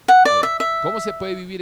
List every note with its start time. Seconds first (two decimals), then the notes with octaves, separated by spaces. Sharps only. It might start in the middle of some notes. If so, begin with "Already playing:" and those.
0.08 F#5
0.25 D5
0.43 E5
0.60 E5